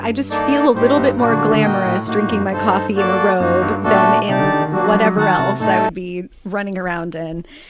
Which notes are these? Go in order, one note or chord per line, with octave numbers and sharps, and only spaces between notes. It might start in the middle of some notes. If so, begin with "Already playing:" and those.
Already playing: G2
A#3 D#4 A4 D5
A2 D#4 G4 C5
G2
A#2 A#3 D4 F#4
D3
D3
D#3
D3
A#2 F#4 A#4 D#5 G5
A2
A2 A#3 D#4 F#4
A2
F#2
G2
G2 D#4 A4 C5
A#3 F#4 A4 D5 A5
F#2 A#3 D#4 F#4
G2
A#2 A3 D4 F#4 A4
C3 D#4 G4 D5 A5
D3
D3
D#3
F#3 A#3 D4 F#4
F#3
G3
F#3
D#3 F#4 A#4 F#5 A5
C3
A2 A3 D#4 A4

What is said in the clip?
I just feel a little bit more glamorous drinking my coffee in a robe than in whatever else I would be running around in